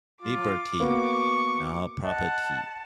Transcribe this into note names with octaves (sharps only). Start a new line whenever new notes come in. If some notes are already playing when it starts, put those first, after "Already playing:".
F4 D6
A#3 B3 F#4 C#6
D#5 F#5 A5